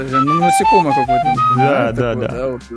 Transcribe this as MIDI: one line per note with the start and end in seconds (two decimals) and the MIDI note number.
0.13 0.22 88
0.27 0.38 86
0.41 0.63 79
0.63 0.81 81
0.90 1.04 80
1.08 1.22 77
1.24 1.33 79
1.37 1.56 87
1.58 1.67 79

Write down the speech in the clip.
ну, ну, насекомое какое-то. Да, да, да.